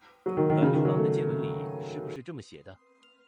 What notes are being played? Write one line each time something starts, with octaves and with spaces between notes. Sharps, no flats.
F#3
D#3
D#3
C#3
D#3
F#3
A3